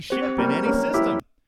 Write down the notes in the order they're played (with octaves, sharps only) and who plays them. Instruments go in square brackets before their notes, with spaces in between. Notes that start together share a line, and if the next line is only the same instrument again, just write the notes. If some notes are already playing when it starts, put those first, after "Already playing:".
[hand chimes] C4 G4 C5
[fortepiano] G3 A#3
A#3 C#4
E4 G4